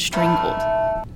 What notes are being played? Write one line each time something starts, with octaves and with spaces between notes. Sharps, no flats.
D#3 A3 A4 B4